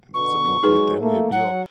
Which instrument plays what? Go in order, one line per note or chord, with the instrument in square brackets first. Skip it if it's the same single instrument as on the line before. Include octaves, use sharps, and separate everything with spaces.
[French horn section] B2 D3 [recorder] C#6
[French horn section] F#3 G#3 [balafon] D#4 G#4 B4
[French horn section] A3 A#3
[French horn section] F#3 [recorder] F#5